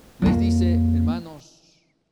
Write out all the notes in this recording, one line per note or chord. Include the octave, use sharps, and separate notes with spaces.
F2 A#3